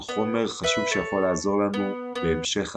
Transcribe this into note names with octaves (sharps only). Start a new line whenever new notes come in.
B3
B4 E5
A4 C#5
B3
B3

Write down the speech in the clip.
חומר חשוב שיכול לעזור לנו בהמשך